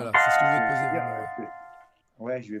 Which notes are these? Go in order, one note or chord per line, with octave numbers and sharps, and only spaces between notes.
D#5 F5 F#5 A5 C6